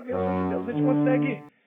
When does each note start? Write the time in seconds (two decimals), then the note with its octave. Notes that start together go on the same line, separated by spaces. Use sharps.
0.11 F#2
0.73 D3